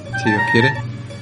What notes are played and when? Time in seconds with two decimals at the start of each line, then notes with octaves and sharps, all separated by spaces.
0.14 G5
0.26 A5
0.38 A#5
0.49 A#5
0.61 A5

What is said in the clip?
Si Dios quiere.